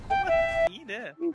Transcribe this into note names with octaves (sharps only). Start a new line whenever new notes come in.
G5
E5